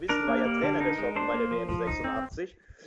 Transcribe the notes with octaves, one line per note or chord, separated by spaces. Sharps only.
D4 A#4
A#3
G3
D3
D#4
G#3
D4 C5
A#3
F3
F3
D#4
C4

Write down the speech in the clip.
wissen, war ja Trainer der Schotten bei der WM 86.